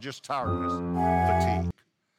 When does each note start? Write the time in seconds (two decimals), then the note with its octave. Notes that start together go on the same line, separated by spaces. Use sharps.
0.43 F2 C#4 D#6
0.96 G4 E5 F#5 G#5